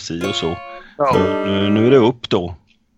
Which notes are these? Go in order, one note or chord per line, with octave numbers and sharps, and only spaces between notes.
F4 C#5
G3 D4 D#4 A4
G3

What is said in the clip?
si och så. ja. Nu, nu är det upp då.